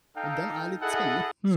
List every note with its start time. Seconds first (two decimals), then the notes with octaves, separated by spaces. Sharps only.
0.15 D#4 A4 F5 G5
0.82 E4 G#4 A4 D#5 F#5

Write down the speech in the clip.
Og den er litt spennende, Mm.